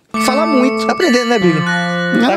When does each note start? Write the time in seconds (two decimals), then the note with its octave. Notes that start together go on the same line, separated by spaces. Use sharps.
0.14 A3 D6 C#7
1.00 A6 B6 F#7
1.42 F3
1.67 F#6 A#6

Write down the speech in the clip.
fala muito. Tá aprendendo, né, Billy? Tá Ah.